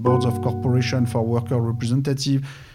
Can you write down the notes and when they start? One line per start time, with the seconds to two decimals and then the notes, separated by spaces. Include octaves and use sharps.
0.06 G2 A#3 F#4 F#5